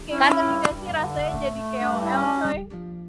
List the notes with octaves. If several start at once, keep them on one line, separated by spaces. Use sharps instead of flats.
C#4 E4
G2
G2
D3
A3
A3
G2 D4
E4
C#4
D4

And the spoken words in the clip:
kayak Karena- gini gak sih rasanya jadi KOL coy?